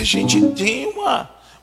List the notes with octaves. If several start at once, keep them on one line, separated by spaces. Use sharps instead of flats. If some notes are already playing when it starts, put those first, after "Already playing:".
G2
B2
G#2
C#4